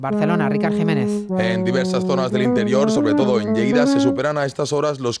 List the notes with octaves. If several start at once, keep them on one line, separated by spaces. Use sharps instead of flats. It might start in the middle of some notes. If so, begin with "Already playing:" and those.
G#3
F#3
G#3
B3
G#3
G#3
A3
D4
D4
G#3
G#3
A3
G#3
B3
C#4